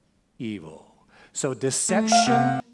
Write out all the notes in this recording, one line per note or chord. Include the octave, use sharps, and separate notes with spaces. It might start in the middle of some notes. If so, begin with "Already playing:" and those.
A3
F5
C3 F#5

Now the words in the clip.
evil. So, deception